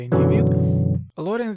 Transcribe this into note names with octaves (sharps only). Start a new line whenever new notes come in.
F#2 B2 D3 E3 F#3